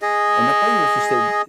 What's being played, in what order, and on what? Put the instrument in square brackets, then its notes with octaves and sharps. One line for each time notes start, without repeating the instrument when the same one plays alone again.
[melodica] G#4 D#5